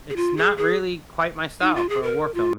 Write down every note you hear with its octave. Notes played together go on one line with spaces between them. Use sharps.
G#4
F4
G#4
G#4
D#4
F4
G#4
A#4
F4